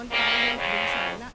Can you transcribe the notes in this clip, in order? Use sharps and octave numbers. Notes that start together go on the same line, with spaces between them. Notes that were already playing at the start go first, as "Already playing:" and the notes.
D2 C#3 G3 A#3
F2 C#3